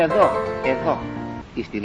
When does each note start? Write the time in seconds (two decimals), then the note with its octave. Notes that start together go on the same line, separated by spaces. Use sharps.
0.10 G2 C5 E5
0.22 C5 E5
0.28 A3
0.34 A4 C5
0.46 F3 A4
0.64 E4 A#4
0.82 A#2
1.00 D4
1.16 A#2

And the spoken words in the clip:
εδώ εδώ στην